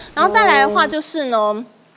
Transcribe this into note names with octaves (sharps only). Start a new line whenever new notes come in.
G#3